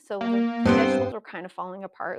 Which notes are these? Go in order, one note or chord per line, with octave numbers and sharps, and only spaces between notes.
A#3
G2 B3 C4 C5